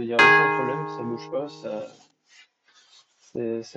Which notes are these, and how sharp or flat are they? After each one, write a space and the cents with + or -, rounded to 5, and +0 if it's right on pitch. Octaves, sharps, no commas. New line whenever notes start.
D#3 -10 G#4 -10